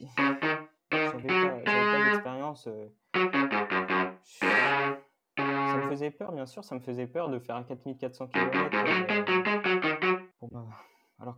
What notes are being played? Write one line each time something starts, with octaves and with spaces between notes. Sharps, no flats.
C#3
D#3
D#3
F#3
G#3
F#3
C#3
G#2
F#2
F#2
F#2
G#2
B2
C#3
C#3
F#2
F#2
G#2
D#3
F#3
G#3
F#3
G#3
F#3
D#3
F#3